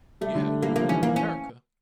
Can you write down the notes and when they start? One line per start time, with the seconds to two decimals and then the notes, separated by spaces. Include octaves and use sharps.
0.21 G3 A3
0.35 D3
0.62 G3 A#3
0.76 F3 A#3
0.89 E3 C#4
1.03 A#3
1.16 C#4